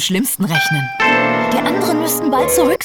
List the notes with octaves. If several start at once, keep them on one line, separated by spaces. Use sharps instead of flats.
G5
B2 E3 A#3 D4 A4 C5
G#3
D#2 F4 B4 C#5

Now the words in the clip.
Schlimmsten rechnen. Die anderen müssten bald zurück